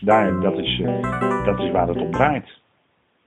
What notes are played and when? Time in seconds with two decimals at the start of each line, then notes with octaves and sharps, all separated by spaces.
0.11 E3 G3 C5 E5
0.29 F#2
0.48 E3 G3
0.67 B1
0.84 B2 G3
1.03 B1 C5 E5
1.12 D5 F#5
1.21 B2 G3 C5 E5
1.31 B4 D5
1.40 B1
1.59 B2 G3
1.77 B1
1.95 B2 G3
2.14 B1 A4 C5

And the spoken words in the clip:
Daar, dat, is, uh, dat is waar het om draait.